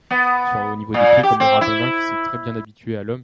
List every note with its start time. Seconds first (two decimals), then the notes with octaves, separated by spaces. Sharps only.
0.10 B3
0.94 A#2
1.23 G4
1.40 C4
1.61 E4